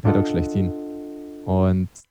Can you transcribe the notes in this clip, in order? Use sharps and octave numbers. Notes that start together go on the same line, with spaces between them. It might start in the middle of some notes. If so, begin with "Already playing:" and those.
D4 F4 A4 D#5 F#5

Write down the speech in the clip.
Paddock schlechthin. Und